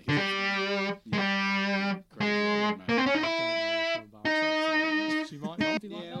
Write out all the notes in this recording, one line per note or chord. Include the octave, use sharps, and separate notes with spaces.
D3
G3
G#3
G3
G#3
A#3
C4
C#4
D#4
E4
D#4
D#4